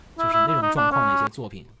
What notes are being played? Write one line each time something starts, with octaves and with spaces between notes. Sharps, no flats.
E4
E4
E4
D#4
D4
C#4